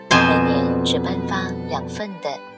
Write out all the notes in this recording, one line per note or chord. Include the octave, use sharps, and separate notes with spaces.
F2 B2 C5 G#5 C6